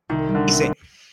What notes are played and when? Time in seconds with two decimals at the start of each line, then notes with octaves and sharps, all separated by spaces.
0.09 C2 D#3
0.29 G3
0.35 D3
0.47 C2